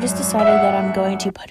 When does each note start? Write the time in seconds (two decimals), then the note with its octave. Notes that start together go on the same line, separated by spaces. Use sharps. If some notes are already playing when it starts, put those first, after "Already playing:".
Already playing: G#1 F#2
0.39 E5
0.47 F#5